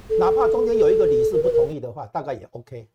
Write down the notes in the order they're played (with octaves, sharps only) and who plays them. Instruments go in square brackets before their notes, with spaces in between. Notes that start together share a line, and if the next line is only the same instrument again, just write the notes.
[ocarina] A4
A4
A#4
B4
A#4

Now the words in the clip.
哪怕中间有一个理事不同意的话，大概也 OK。